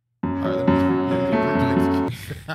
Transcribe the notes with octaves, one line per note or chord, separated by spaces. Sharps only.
F#2
F#3
F#2
F#3
F#3
A3
F#2
F#2